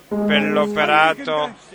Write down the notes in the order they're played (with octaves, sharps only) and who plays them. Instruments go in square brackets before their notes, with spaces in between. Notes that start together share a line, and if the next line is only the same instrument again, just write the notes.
[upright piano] G#3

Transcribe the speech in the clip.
per l'operato